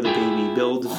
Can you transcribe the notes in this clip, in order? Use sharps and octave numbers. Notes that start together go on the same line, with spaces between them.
E4 F4 G#4 E5 G5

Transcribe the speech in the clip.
the baby, build.